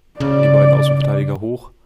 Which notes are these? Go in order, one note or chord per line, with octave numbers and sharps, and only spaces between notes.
C#3 D5